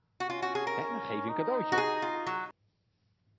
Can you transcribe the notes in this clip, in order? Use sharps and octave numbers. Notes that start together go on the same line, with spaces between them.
F#4
C#4 F4
F#4
G#4
A#4
D#4
F#4
G#4
F4
F#3